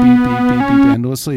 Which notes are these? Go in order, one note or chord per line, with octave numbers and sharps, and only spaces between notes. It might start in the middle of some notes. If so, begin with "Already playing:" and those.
Already playing: B3
C#4